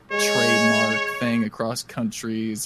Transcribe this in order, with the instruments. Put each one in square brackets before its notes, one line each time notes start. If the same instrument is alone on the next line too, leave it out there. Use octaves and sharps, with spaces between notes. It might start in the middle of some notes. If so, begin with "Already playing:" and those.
[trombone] G#3 [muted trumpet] C#5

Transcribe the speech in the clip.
trademark thing across countries.